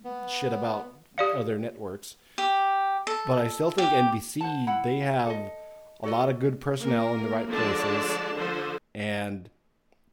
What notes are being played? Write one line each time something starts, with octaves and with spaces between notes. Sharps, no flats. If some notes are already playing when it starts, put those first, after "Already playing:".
B3
G4 D5 F5
G4
A4
G4
C5 F#5 A5
E4 F#5 B5
A4 D#5
F#4 A4 D5 D#5
A#3 A#4
D3 F3 G#3 D4 D5 A5
D3 F3 A4 C5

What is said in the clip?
shit about other networks. But I still think NBC they have a lot of good personnel in the right places, and